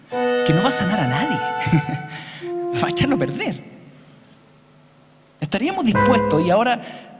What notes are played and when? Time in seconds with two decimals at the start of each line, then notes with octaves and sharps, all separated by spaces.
0.12 B3 D#5 F#5 A5
0.93 A4
2.41 F4
5.93 C2 G#2 B4 C5 B5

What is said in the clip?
que no va a sanar a nadie. va a echarlo a perder. Estaríamos dispuestos, y ahora